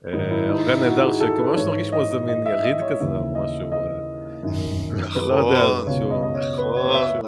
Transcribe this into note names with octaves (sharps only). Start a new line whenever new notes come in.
G#2 D#3 D#4
E4
D#4
E4
F#4
G#4
A4
B4
G#2 E3 C#5
D#5
D#5
E5
D#5
C#5
D#2 C#3 E3 E5
D#5
D#5
F#2 D#3
B4
B4
C#2 B2 C#5
D#5
D#5
C#5
B4
C#5
E5